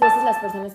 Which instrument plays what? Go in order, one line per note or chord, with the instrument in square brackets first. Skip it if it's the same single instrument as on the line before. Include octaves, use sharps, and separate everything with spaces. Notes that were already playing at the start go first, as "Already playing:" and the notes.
[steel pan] A5